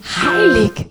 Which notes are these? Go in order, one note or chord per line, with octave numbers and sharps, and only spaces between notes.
F3 F4 E6 G6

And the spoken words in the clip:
heilig.